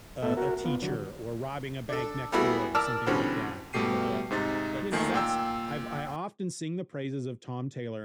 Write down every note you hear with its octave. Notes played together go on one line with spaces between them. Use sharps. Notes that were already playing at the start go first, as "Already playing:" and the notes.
A2 B3 A4 E5
F#4 A#4
B3 F4
D3 F#3
D4 A4
G3 A3 B3 E4 F#4 G#4
A#4 D5 A5 D6 E6 F6
B2 D3 E3 G3 C4 C#4
B2 G3 A3 G4 C7 D#7
G#2 C3 D#4 A6
D#2 A#2 D#3 A3 G#5 C7
A#2 G5 E6